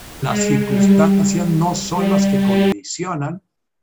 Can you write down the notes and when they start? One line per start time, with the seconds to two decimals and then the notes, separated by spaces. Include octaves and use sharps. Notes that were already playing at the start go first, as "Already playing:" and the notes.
0.25 G#3
0.66 G3
1.93 G3
2.36 G3